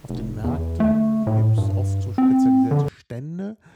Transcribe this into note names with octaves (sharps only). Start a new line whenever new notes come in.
F1
E2
A3
A2
G2
C4
D3